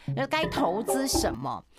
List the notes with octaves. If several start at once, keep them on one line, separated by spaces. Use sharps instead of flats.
C#3
G1 F3 G#4 D5 B5 A6
C#4 F4 E5 G5 A5
G4 C#5 D#5 G5
A1 E2 D4 E4 G5 G#5